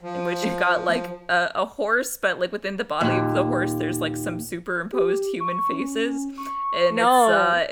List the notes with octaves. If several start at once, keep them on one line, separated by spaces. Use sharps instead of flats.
F3
D#2 A#2
G4
C#6
C#4
C#6
A6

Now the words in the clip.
in which you've got like a, a horse, but like within the body of the horse, there's like some superimposed human faces, and No. it's uh,